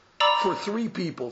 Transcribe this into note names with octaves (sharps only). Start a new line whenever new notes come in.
D5 A#5 B5 D6 E6 A6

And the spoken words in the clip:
for three people.